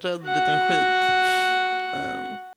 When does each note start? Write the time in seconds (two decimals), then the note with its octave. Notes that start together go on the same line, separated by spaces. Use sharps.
0.25 F#4 F#5